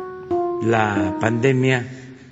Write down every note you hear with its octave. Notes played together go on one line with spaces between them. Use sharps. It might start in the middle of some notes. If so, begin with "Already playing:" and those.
Already playing: F#4
F4
D#4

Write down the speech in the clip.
la pandemia